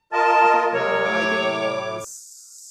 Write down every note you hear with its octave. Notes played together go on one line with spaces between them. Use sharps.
F4 A#4 D#5 A5
C3 F#3 A#3 A#4 C#5
A2 D6